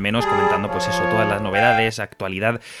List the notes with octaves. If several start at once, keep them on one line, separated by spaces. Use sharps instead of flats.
G3 G#4 A5
F3 C#5
F5 G5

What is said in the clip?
menos comentando pues eso, todas las novedades, actualidad